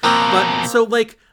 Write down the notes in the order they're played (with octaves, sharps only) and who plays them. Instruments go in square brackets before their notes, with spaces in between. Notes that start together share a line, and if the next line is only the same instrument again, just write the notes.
[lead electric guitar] F2 B2 [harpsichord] F3 A#3 C4 [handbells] A#5 F#6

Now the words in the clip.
But so like